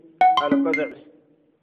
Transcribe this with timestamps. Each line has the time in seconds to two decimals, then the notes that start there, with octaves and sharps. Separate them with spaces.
0.21 F#5
0.37 C6
0.52 C#4
0.74 C7